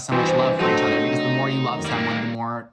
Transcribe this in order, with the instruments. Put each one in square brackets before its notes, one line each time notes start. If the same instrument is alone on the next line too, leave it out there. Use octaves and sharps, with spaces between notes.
[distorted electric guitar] G2 B2 [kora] E3 C4 [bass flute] F#4
[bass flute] C5
[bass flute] D3 [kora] F#3 A3 C4 [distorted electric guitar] D#4
[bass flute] D#3
[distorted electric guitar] G3 A#3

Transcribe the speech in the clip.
so much love for each other mm-hmm. because the more you love mm-hmm. someone the more